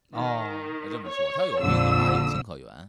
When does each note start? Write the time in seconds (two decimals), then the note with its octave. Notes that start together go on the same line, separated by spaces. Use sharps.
0.14 D#3
1.06 C#5
1.61 A#1 F2 D3 E6